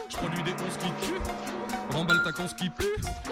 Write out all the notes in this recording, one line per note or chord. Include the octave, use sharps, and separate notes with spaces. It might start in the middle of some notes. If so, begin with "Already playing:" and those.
C#2 D3 F#3 B3 C4
F6